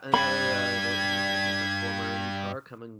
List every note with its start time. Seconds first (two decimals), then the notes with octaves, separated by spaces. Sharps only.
0.14 G2 G3 B5 G#6 B6